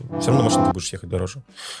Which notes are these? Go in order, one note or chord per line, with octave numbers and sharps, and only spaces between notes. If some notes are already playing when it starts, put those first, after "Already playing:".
G2 E3
A#3
C4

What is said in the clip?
все равно на машине ты будешь ехать дороже.